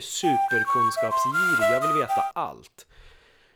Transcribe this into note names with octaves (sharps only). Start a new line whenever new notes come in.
G5
G6
C#6
E5
C6
F6
E5
D#6
G5